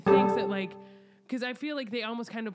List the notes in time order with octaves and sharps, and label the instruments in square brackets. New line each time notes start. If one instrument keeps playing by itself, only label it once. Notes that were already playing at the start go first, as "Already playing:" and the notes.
[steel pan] G3 A4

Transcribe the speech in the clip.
thinks that like because I feel like they almost kind of